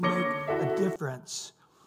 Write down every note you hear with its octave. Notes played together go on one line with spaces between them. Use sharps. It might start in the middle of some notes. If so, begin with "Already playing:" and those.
D3 C#5 D6 A#6 C#7 G7
E4 F#4 A4 E5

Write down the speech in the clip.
make a difference.